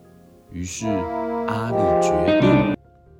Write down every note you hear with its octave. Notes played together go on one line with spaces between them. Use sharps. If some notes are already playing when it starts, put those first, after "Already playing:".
A#3 E4
F3 G#3 G4
D#4
C2 A2 E3 B3 D4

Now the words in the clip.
于是阿里决定